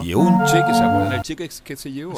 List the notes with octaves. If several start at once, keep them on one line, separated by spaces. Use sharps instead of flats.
F#3 A#3
D3 F5
F#3 A#3
G2